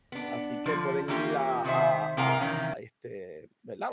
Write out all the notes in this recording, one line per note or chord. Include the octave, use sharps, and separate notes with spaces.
B3 D4
D3 F3
E3 A#3 C#4 F4 G4
C3 D#3 C5 E5
C3 E4 A#4 F5 A#5
D#3 E3 C#4